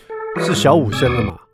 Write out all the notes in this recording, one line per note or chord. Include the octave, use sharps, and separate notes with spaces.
A4
E3 G3 F4 B4 C#5 D#5
G#2
C3 D5 G#5 E6 G#6
D#2 B2 B3 D5 C#6 D#6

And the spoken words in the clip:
是小五生了嘛？